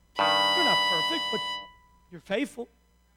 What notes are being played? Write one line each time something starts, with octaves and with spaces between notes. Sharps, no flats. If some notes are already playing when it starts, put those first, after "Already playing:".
G2 D#3 B5